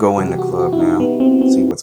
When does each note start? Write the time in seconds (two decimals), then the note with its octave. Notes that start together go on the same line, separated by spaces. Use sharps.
0.17 C3 E3 G3 F#4
0.27 G4
0.39 F#4
0.49 F#4
0.59 F#4
0.73 E4
0.79 D#4
1.00 B3
1.20 C4
1.41 C4